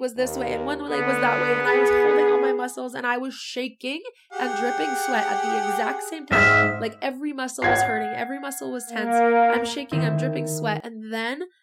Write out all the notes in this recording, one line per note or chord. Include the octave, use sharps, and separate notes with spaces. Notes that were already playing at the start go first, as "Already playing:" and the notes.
D#2
D3 B3
G#4
G4 G#4 F#5
G#2 C4 E5 D#6 F6
F#5 G#6 C7
A#3
D#3 C4 E4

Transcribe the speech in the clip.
was this way and one leg was that way and I was holding all my muscles and I was shaking and dripping sweat at the exact same time. Like every muscle was hurting, every muscle was tense. I'm shaking, I'm dripping sweat and then